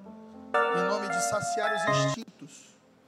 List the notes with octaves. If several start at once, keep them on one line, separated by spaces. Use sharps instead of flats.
A#4 D5 F#5 E6 F6 A6
F5
E5 G#5 A6
C#3 D#5 C6 A#6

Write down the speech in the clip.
Em nome de saciar os instintos,